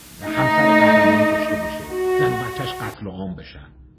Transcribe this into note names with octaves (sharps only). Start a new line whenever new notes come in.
A3 D#4 D#5
F#4